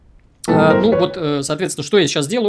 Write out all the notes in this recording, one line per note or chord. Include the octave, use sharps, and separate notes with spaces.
B1 A2 E3 G3 A4 B4
A#4 C5
B4 C#5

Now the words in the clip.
А, ну, вот, э, соответственно, что я сейчас делаю?